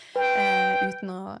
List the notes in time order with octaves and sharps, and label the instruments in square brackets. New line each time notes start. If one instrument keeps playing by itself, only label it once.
[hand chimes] B4 [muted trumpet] G5